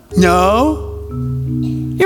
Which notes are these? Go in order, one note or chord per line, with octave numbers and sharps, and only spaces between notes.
D2 G2 G#4
C3 B3
B3 D#4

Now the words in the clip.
No. You